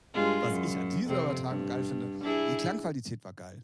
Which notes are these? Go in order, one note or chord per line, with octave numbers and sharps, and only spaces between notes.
G2 G#3 F4
F#2
F2 C3 C4
G2
D4 E4 G#4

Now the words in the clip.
was ich an dieser Übertragung geil finde, die Klangqualität war geil.